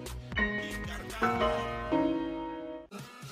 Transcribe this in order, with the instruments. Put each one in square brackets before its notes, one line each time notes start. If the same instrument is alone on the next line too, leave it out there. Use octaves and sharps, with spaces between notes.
[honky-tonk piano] G#3 A#6 C#7 F#7
A#2 F#5 E6
A#2 D#5 C6 F#7
E3 C#4 D#4